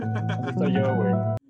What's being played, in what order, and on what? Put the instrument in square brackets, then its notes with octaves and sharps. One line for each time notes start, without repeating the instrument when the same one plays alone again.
[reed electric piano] A2 F#5
E3
B2
F#3
A2 F#5
F#5
F#3
B4
A2 E5